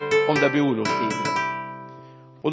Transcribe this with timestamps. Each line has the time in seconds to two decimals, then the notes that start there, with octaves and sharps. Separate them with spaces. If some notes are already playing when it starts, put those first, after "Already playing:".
Already playing: D3 G3 C5
0.11 A4
0.36 G4
0.85 C3 G3 E4
1.10 E4
1.25 E4
1.36 G4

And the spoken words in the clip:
om det blir orostider? Och